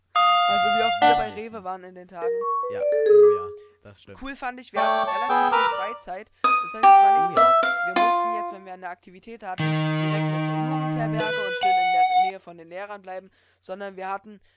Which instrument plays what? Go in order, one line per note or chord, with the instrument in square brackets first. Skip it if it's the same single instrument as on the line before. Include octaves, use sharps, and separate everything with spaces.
[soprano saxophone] F5 [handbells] D#6
[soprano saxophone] D4 [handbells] F#5
[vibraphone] A#4
C#6
B4
D5
A4
G#4
D6
[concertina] A3 C#5 D5 G5 D6
C#5 A5
B3 G#4 G5 E6
A#4 B4 A#5 D6 E6 F6
D5
[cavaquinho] D#6
G4
E5
F5
F4
[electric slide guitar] D#3
B4
F#5